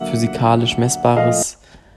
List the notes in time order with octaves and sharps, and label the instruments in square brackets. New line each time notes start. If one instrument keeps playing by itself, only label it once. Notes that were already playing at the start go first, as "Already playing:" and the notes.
Already playing: [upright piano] D3 F#3 A#3 E5 F#5
A#2 F3 A3 D#5 F5